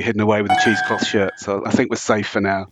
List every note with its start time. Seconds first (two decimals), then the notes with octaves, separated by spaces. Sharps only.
0.50 F#5
0.57 G#6
0.65 G6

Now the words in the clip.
hidden away with the cheesecloth shirt, so I think we're safe for now.